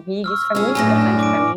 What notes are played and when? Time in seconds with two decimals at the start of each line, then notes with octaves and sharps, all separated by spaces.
0.24 C#6 E6 F6
0.55 C#4 G#4
0.75 F#2 A2 D4 G#5 A#6
1.19 D6 D7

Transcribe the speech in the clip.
RIG, isso foi muito importante para mim,